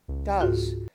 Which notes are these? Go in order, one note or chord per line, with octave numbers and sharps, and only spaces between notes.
C#2
G#2 F4 F#4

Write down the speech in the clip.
does.